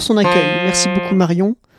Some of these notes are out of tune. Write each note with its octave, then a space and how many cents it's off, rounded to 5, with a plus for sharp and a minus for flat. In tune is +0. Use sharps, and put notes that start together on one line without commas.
F3 +20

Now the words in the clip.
son accueil. Merci beaucoup Marion.